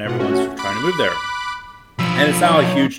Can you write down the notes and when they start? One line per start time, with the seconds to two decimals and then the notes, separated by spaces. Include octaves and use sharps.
0.06 B2 F4 F#5
0.19 A3 C#4 F#4
0.59 B5 D6 F#6
1.99 B1 F3 B5 E6
2.42 D#4 C#5